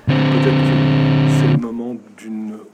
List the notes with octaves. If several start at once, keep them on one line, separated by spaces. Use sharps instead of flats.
D3 C4